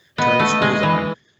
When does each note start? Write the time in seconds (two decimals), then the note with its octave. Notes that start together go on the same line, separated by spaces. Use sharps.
0.18 B3 D#5
0.40 A3
0.62 G#3
0.83 E3